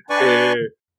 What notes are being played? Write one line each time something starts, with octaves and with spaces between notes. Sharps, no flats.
D4 B4 D5 G#5 C#6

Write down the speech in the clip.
eh,